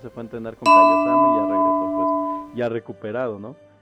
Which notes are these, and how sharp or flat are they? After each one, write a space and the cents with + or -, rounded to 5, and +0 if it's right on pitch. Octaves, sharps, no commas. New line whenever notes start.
D4 +0 E5 +0 B5 +30